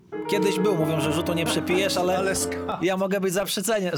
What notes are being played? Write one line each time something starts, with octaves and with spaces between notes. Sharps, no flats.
D#3 G#4
A#4
D#3 A4
D#3 G#4
G#4
F#2 E4
D#4
F#2 D4
D#3 D4
D#3 C4
D#3 C#4
F2 C#4
F2 C4
F2 D4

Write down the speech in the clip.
kiedyś był, mówią, że rzutu nie przepijesz, ale, Ale ja mogę być zaprzeczeniem.